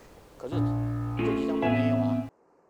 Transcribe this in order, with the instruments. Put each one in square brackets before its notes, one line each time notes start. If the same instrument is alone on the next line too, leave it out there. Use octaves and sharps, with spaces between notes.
[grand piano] A#1
[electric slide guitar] A3 C#4 F4
[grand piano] A1 G#5 E7 [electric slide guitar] B3 C4 E5